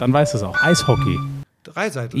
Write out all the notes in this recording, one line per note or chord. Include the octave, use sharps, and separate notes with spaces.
D5
D6 F#6
C#3